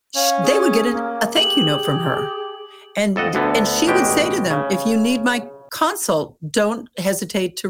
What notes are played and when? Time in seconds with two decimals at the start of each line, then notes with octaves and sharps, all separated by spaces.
0.16 C#4 F5
0.42 G#4
0.93 A#3
1.36 G4 G#4 F#7
3.16 F2 A4 D#5 F#5
3.35 D2 D3 B3
3.87 A1 B2 G#3 G4 G5
4.51 C#3